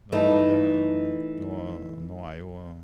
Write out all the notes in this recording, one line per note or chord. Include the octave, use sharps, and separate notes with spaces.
E3 A3 D#4